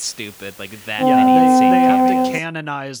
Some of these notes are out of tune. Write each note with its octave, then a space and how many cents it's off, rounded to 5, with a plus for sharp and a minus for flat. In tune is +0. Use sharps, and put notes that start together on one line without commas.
C4 -35